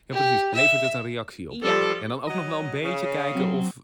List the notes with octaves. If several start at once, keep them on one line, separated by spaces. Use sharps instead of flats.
G4
E5
F3 G3 A4
F#3 D#5
C#3
F#3 C4